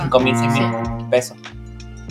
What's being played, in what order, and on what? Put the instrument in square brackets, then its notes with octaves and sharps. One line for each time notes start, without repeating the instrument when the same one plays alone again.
[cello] A#2